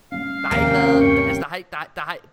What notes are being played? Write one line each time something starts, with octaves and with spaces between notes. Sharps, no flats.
G3 G#3 C#4 F5
D#2 C3 D#3 F3 A#3 C#4 G5
G2 C#6